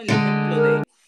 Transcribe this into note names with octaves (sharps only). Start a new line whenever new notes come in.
D3 G#3
A#4